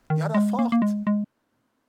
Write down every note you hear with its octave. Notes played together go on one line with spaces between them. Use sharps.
D#3
G#3
A#3
A#3
G#3
G#3